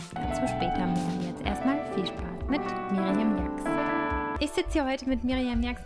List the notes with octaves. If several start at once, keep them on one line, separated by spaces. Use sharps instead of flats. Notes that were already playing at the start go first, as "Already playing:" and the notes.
E1 E2 D3 A3 F#5
E5
G5
F#5
G1 G2 D3 G3 B3 G5
E1 D2 C3
F#5
E5
D5
A4
B1 A2 E3 G4
B1 B2 G3 F#4
G4
F#4
E4
D2 D3 G3 C4 D4
E2 D3 A3 E4
D4
E4